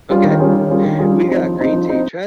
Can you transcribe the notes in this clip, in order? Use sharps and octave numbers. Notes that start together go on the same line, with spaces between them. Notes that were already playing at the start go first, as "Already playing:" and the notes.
G3 C#4 F4 G#4
D#3
G3 C#4 F4 G#4
D#3
G3 C#4 F4 G#4
D#3
G3 C#4 F4 G#4
F3
C4 D#4
F3
C4 D#4
F3
C4 D#4